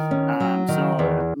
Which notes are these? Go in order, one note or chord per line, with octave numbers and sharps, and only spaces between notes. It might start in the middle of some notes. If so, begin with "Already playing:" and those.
Already playing: D#3
C#4
F#3
D#3
E2